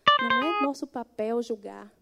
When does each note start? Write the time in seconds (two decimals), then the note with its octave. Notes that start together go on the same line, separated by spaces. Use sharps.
0.08 D5
0.19 C5
0.30 C5
0.42 G#4